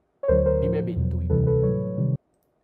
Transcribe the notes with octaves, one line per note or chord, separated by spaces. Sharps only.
C#5
D2 D3 F#3 A#4 C5
A#4 C5
A2 F3
E2 B2 F#3
D2 C3 E3 G3 A4 B4
A4 B4
A2 F#3 B4 C#5
C3 D#3 G3